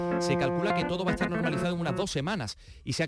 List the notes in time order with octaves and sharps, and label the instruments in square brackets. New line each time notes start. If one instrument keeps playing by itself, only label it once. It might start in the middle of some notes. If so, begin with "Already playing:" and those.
Already playing: [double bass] F3
[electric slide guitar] A3 C#4
F4
B3 D4
G#3 B3
G#3 B3
[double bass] F3 [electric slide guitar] A3
[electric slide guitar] B3
F#3 A3
F#3